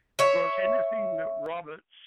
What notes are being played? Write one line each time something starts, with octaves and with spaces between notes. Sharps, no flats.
C#5 E5